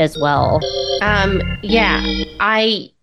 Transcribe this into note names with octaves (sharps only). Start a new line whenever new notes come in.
A#4
F2 A2 C3
G4 C5 C#5 F5
G1 F2 C#3 F3
G#1 G3 D#4 A#4 G#5